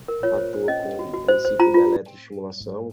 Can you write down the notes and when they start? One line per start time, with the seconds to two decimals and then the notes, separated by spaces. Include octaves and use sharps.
0.08 A#4
0.23 F4 C#5
0.38 C5
0.53 C5
0.68 C#4 D#5
0.83 C#4
0.99 F#4
1.14 F#4
1.28 C5
1.45 C5
1.59 F4 A#5
1.74 F4